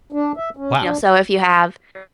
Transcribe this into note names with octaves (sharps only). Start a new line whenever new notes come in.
D4
E5
C#4
D4